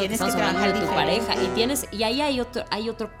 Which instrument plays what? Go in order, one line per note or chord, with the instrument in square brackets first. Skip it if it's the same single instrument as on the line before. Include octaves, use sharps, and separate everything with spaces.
[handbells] C4 [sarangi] F5
[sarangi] G3 [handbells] F5 D#6 F#6
[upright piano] G5 A#5
[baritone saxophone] B2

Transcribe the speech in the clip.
tienes que estamos hablando de tu pareja y tienes, y ahí hay otro, hay otro